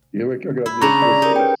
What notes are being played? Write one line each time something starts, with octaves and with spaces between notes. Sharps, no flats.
E4
C#3 D4 A#5 C#6
D5 B5
D#4 G4 A#4
B4 C#5 G5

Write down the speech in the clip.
Eu é que agradeço vocês.